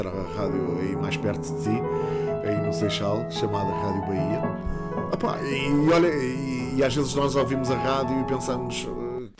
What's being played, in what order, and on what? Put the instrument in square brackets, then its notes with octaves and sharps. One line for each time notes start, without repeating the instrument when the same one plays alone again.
[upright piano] E2 B4
A4
D#3 G#3 G#4
C#4
B3
E2 C#4
D#3 G#3
E2
D#3 G#3
F#4
E2 G#4
B4
A4
D#3 G#3
G#4
G#2 E5
E5
E3 G#3
E5
G#2 D#5
E3 G#3
G#2 G#5
A5
E3 G#3
B5
G#2 A5
F#5
E3 G#3 E5
E5
F#2 C#5
C#3 E3
B4
F#2 C#5
C#3 E3
F#2 B4
A4
B4
C#3 E3 A4
B4
F#2 A4
C#3 E3
E2
B2 F#3
E2 A4
B2 F#3 C#5
E5
E2 G#5
G#5
A5
B2 F#3
A5
E2
B2 F#3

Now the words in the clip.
era a rádio aí mais perto de ti, aí no Seixal, chamada Rádio Bahia. Opá, e olha, e, e às vezes nós ouvimos a rádio e pensamos, uh,